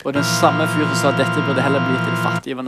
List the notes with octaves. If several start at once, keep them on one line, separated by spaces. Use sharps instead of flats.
A#2 E3 F3 F6